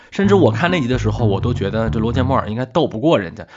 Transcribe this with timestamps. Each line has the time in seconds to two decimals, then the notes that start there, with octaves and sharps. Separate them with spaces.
0.25 A2
0.69 C4
0.93 G#1
1.19 A2
1.41 F#1
1.87 D2
2.15 F#2